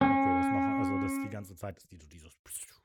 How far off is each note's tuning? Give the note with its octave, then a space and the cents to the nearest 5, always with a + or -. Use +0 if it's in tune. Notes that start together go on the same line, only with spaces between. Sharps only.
C#4 -30